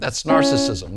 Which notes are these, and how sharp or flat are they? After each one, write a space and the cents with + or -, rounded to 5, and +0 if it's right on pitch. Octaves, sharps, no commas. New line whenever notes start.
C#4 +0 E4 +35